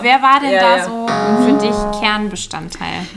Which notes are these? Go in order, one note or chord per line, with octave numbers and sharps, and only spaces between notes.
F#2 C#3 G#3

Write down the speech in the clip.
wer war denn Ja, da ja. Mhm. so für dich Kernbestandteil?